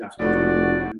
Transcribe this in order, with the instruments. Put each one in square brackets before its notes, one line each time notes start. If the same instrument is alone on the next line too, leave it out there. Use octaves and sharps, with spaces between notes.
[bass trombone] F1 [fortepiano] C#2 A2 A3 [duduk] F#4 [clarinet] D5